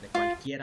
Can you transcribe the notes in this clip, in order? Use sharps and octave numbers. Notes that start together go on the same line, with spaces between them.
F4